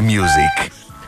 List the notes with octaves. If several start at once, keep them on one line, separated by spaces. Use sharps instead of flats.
G5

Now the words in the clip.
music.